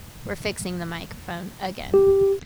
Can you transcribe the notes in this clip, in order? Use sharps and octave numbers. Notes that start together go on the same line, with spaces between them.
G4